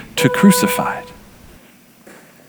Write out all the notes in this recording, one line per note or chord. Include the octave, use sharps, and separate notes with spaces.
B4